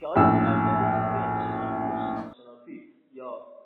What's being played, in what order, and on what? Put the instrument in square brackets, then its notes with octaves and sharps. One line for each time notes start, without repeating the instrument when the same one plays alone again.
[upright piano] A#1 F#2 A2 E6